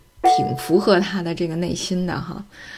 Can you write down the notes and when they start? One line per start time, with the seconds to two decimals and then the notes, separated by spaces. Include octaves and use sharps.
0.24 F4 A4 B4 E5 F#5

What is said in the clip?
挺符合他的这个内心的哈。